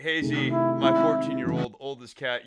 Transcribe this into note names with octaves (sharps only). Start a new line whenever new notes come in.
C3 D#3 A3 D#4 G#4
E4
D#3 G#3 C4 E4
C#3 E3 A3